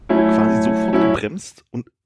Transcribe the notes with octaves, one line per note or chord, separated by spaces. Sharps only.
F#3 A3 C#4 E4
F#3 C#4 E4